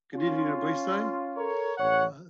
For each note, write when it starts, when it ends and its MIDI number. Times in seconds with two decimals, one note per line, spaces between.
0.14 1.50 61
0.14 1.50 65
1.36 1.74 69
1.36 1.74 70
1.36 1.74 73
1.78 2.05 33
1.78 2.05 73
1.78 2.05 78